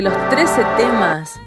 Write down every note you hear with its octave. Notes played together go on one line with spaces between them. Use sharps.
C3 F#3 A3 D4 G4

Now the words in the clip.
los 13 temas